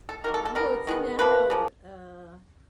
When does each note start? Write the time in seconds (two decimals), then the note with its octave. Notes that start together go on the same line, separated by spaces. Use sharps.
0.09 A4
0.24 D#3 F#3 A#3 A#4
0.34 A4
0.45 A4
0.55 D3 G3 B3 A#4
0.87 D#3 G#3 B3
1.19 C3 F3 A#3 B4
1.50 C#3 F3 A#3